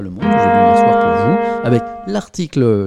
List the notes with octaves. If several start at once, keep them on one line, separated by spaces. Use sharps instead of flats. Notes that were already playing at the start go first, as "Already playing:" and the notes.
G#3 A#3